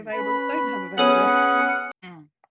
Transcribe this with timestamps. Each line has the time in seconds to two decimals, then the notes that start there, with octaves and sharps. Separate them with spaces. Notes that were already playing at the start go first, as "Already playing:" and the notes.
0.13 C#4 B4 B5
0.98 B3 C#4 G#4 A4 B4 C#5 F#5 D#7